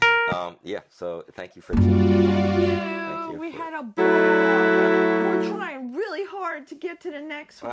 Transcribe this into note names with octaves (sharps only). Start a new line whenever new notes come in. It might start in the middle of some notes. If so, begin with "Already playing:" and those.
A#4
F#2 G3 A#3 F4 F#4 D5
F#3 A3 E4 F#4